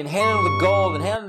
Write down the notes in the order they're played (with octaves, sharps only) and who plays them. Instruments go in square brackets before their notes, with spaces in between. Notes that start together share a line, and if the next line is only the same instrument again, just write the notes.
[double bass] G2 [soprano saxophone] C#6